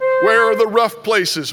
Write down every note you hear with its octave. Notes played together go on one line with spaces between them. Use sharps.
C5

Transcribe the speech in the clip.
Where are the rough places?